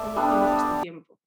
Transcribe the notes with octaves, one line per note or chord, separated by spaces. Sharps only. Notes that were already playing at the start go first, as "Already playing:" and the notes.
Already playing: A3 D5 E5
G3 B3 D4
D5